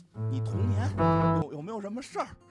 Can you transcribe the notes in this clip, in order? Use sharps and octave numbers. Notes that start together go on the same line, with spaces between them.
A2
G2
G1 E3